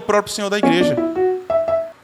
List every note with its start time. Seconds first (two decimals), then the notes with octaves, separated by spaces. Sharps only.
0.63 C#4
0.81 D4
0.97 E4
1.15 F#4
1.50 E5
1.68 E5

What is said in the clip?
próprio Senhor da igreja